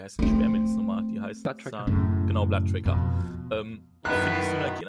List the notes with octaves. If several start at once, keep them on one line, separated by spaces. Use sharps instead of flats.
A3 C4
F#2 A2 C#3
F2 B2
F#2 B2 D#3 B3 E4 B4 F#6